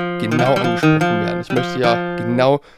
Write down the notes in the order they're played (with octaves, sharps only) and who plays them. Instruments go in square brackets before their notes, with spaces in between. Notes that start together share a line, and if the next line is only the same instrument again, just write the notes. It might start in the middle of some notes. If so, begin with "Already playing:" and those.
Already playing: [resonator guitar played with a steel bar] F3
D#3
F3
G3
G3
F3
D#3
F3
G3
F3
F3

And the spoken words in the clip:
genau angesprochen werden. Ich möchte ja genau